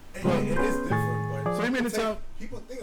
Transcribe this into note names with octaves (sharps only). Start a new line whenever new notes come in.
C#3 G3 G#3 B3 G#4
B3 C#4 G#4 B4 C6 G6
A2 D#3 G#4 G#5 C#6 A6
F3 G#4 D5 D6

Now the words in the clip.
It- But- it is different, but So you mean to people tell- take- people think